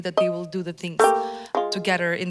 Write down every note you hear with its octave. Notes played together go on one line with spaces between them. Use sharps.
D#5
A3 A#3 G4
G#3 F4